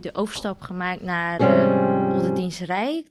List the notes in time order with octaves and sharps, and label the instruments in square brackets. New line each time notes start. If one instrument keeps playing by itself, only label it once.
[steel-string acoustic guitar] G#2 C3 F3 G3 C#4 G#4